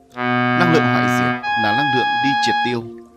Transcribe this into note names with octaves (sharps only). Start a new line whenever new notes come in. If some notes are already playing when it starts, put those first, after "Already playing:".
B2
G#5